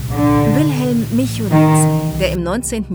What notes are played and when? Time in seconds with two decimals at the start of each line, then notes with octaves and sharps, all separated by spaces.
0.13 D3
1.51 D#3